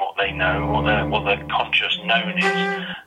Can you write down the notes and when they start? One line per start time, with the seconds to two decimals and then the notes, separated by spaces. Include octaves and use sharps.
0.24 D2 E3
1.92 F3 F#3
2.42 G4